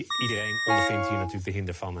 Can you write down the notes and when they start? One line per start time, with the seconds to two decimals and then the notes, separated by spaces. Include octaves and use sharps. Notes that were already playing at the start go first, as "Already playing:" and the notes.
0.10 D6 A#6
0.68 E4 C#5 F5 G#5 C#6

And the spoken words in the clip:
iedereen ondervindt hier natuurlijk de hinder van.